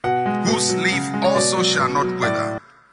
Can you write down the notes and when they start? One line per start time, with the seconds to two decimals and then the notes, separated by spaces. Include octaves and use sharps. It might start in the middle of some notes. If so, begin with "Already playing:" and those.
0.04 B2 F#5
0.26 G#3
0.47 B2
0.69 F#3
0.92 C#3
1.14 G#3
1.24 C#5
1.35 B2 D5
1.57 F#3
1.79 B2
2.02 F#3
2.23 A2 D5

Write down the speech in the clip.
whose leaf also shall not wither,